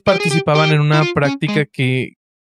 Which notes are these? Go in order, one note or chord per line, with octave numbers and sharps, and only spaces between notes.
G4
G#4
G4
G4
E4
F4
C#4
G#3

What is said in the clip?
participaban en una práctica que